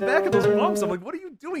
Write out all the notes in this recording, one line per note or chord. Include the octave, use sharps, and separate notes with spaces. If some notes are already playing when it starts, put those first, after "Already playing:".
Already playing: G3
A#3
G#3